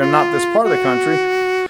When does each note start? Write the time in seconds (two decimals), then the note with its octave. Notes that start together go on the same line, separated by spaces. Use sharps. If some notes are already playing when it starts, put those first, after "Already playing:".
Already playing: F4
0.64 F#4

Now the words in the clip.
or not this part of the country.